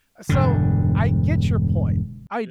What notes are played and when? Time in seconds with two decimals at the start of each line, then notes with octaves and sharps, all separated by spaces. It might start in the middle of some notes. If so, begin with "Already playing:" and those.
0.29 E1 G2 D3